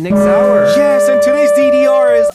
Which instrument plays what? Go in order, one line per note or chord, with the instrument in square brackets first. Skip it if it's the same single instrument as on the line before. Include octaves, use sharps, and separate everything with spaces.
[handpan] G#3 [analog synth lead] D5